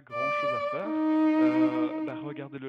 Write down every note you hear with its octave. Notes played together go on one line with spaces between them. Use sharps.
D5
D#4